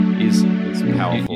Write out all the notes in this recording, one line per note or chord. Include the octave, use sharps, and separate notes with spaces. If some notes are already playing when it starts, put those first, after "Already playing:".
Already playing: F#3 A3 D4
B2 F#3 C#4